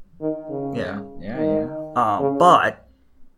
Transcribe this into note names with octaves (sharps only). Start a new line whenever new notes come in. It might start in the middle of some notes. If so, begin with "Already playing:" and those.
D#3
C#3
D#3
C#3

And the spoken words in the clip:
Yeah. Yeah. Yeah. Uh, but